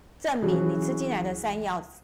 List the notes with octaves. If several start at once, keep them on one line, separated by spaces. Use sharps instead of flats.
E3 F#3 C#4 F#4 G#4